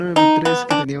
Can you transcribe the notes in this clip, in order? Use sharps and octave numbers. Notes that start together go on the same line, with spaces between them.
D#4
B3
D4